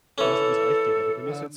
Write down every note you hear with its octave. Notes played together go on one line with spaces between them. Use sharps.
E3 C#4 A4